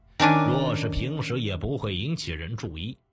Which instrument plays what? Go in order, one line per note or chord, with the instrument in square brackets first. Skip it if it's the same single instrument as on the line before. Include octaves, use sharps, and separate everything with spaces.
[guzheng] D#3 C#4 D4 G#5